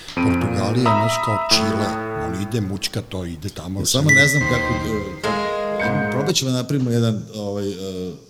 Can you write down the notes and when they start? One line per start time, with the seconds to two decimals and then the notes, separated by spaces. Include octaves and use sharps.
0.16 F2 C4 D7 D#7
0.41 A#2
0.86 E5 A#5 B5 D#6 E6
1.51 A2
4.09 B6
4.41 D#2 C5
5.23 G#3 A#3 G#4 D#5
5.80 G#2 G6 C#7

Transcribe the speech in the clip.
Portugalija, znaš, kao Čile, on ide mučka to, ide tamo. Ja samo ne znam kako, e, kako ajde, probat ćemo da napravimo jedan ovaj, uh,